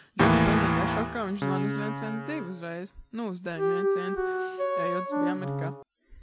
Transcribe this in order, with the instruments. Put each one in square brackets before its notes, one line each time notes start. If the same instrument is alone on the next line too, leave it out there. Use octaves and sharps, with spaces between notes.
[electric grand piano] D#2 A2 E3 A#3
C#3
[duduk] G4
G4
F#4
C#5
D4
C#3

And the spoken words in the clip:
Džeks pilnīgā šokā, viņš zvan uz 112 uzreiz, nu uz 911, jā, jo tas bija Amerikā.